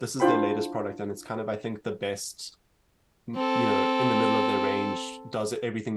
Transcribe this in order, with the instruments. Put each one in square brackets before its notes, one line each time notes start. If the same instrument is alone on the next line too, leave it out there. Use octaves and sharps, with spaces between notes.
[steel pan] D4 E4 F4 C5 G5 B5
[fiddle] C4 A4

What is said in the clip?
this is their latest product, and it's kind of, I think, the best, you know, in the middle of their range, does everything